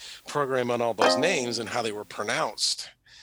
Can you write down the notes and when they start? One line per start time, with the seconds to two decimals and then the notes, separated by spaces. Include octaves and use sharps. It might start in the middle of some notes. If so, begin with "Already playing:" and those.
1.02 F3 C4 D#5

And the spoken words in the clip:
program on all those names and how they were pronounced